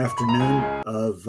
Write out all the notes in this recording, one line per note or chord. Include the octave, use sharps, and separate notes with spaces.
C#6
B5
A#5
C#2 G#5
C#3 G#3